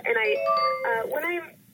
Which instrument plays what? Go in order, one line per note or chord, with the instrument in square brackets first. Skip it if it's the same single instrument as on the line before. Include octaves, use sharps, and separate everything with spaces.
[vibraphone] C#5
E5
D6
C5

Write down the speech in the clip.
And I, uh, when I'm